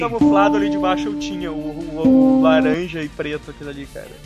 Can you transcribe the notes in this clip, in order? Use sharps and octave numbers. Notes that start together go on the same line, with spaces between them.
D4
C4